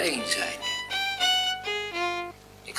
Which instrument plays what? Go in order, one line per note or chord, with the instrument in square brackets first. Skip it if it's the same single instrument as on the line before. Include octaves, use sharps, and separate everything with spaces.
[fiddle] D5
B5
G5
F#5 F#6
G#4
F4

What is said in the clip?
één zijn. Ik